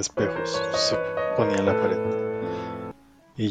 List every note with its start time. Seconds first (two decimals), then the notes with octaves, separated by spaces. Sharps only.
0.17 E3 B4 C#5
0.35 A#4 C5
0.54 G2 B4 C#5
0.74 C#5 D#5
0.92 E3 B4 C#5
1.17 C#5 D#5
1.30 G2
1.42 A#4 C5
1.66 A2 A4 B4
2.05 A2
2.42 F2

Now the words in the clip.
espejos se ponía en la pared. Y